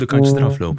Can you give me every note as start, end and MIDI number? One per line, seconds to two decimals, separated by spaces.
0.12 0.51 49